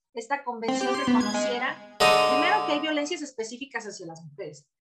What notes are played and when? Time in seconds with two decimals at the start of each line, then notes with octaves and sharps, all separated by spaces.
0.68 C4
0.81 G4
0.95 C6
1.07 B3
1.21 G#6
1.34 G#3
2.00 D3 G#3 D#4